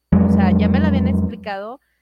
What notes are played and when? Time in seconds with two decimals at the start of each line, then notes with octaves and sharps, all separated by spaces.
0.12 F2 F#3 G#3